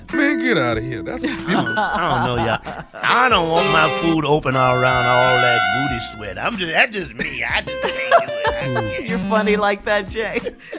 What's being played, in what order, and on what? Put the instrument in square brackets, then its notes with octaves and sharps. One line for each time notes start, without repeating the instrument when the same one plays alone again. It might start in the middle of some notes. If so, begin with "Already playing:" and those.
[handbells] E4
F#6
[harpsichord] A#4
[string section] G3 G4 C5 [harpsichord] G#4 E5
[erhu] F5
[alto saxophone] F#5
[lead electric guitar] C5
D5
C5
F#3
G3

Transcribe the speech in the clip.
Man, get out of here. That's I don't, I don't know, y'all. I don't want my food open all around all that booty sweat. I'm just that's just me. I just can't do it. I can't. You're funny like that, Jay.